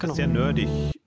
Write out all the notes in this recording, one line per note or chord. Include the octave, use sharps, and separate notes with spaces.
D2 E3
A3